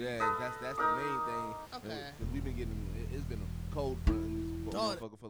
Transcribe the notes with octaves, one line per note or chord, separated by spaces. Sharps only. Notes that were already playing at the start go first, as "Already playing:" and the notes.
A4 B4 D#5
D#4 A#4 D#5 D6
E1
E4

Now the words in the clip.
Yeah, something. that's that's the main thing. Okay. Because we've been getting it- it's been a cold front in this Dog, motherfucker for